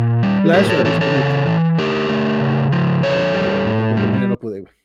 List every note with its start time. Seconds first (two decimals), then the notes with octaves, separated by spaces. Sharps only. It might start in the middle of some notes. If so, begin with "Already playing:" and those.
Already playing: A#2
0.23 G3
0.53 A2 G4 A#4
0.69 A4 C#5
0.85 E3 A4 C#5
1.01 A4 C#5
1.16 C#3
1.47 E3
1.78 A3 G4 A#4
2.09 A3
2.40 C#3
2.72 F3
3.03 D3 A4 C#5
3.34 G3
3.65 A2
3.97 G3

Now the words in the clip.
Flash me gustó mucho. Pero, pero con Tomina no pude,